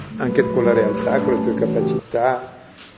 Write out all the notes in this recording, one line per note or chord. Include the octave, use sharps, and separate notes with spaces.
A3
F#3 B4
B2
G3 B4
G3 C#5
A3 B4
A3 D4
A3 C#4
A3
E3 F#4
C#3 G4